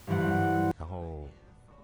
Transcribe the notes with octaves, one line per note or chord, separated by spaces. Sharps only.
G2 E3 G3 C4 F#5